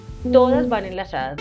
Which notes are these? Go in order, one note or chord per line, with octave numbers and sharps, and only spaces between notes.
B3